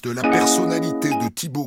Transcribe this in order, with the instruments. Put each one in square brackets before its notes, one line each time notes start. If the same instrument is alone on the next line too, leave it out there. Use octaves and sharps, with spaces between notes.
[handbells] A#3 C#4 E4 G#4 D#5 [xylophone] G#5
[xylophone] F#5
G#5
G#5